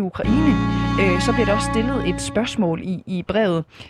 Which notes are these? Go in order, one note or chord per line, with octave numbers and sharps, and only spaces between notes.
A#1 G#2 C#4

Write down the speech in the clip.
Ukraine. Øh, så bliver der også stillet et spørgsmål i, i brevet